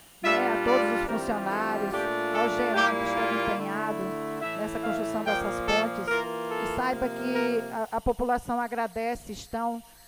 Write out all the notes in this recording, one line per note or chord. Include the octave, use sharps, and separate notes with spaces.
A#2 G3 D4 F4 E5
D5
G2 E3 G3 C4 F4 A#4
A4
A#2 A3 D4 F4 G4
A4
A#2 G3 A#3 E4 G4
F4
D3 A3 E4
A2 E3 A3 E4 E5
F5
A#2 F3 A#3 G5
A4
E3 A#3 F4 A#4
A4
C3 F3 A#3
A#4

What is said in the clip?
né, a todos os funcionários, ao Jean, que esteve empenhado nessa construção dessas pontes. E saiba que a, a população agradece, estão